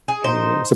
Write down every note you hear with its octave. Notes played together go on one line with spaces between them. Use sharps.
G#4
D#4 C5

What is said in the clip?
eh, se